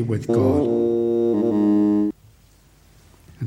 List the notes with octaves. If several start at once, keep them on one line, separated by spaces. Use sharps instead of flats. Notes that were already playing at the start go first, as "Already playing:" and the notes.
A#2
C3
D3
A#2
G#2
A#2
G#2